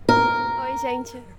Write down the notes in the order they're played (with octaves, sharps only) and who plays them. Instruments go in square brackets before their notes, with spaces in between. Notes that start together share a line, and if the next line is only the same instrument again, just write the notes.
[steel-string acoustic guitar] A#4